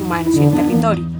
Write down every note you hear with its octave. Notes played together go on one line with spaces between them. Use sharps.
E4
D3
D4
A#3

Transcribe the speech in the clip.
humanos y el territorio.